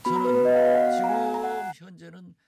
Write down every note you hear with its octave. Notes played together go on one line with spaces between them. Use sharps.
B3 F#4 B5
A#5
B4
B4
D#5
F5
F5
F#5
F5
A#5
G#5
A#5
G#5
A#5
F#5